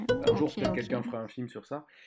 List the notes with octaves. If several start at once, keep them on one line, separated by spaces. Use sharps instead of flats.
B4
A#4
D#4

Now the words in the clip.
Un jour, peut-être quelqu'un fera un film sur ça.